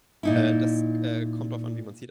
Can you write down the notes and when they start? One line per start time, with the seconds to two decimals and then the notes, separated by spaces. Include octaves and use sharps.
0.23 A#2 D#4 E4